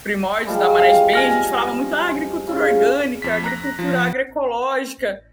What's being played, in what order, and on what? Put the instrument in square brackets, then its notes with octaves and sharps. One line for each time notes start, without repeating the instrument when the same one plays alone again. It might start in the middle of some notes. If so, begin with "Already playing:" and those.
[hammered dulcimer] F3 G3 G#3
[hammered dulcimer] C4 [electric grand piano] F5
[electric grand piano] G#5 F6 A#6
[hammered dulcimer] C#3 F4
[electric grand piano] F2 B6
A#5 F#6 A#6
F3